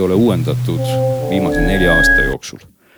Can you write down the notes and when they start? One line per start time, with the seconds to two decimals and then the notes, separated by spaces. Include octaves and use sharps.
0.15 B2
0.77 C4
1.21 D3
1.54 D#1 C#3 G#6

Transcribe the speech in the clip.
ole uuendatud viimase nelja aasta jooksul.